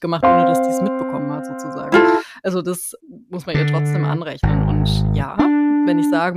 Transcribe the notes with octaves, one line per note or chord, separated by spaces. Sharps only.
C4 F5 C6
E4 F4 A4
D3
G#1
D4